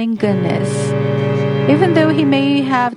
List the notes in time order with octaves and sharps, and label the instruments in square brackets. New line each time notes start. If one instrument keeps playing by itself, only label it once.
[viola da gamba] A#2 C#3 G3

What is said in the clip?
in goodness. Even though he may have